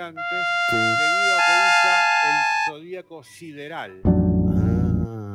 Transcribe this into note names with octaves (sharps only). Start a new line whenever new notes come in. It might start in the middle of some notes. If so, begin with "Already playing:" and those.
F5
G#5 A5
A1 F2 F#3 D4